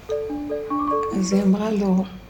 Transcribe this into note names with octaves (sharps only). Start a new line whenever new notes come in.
A4 D5
D4
A4 D5
D4 C#6
D6
A4 D5 C#6
E4
B4 D5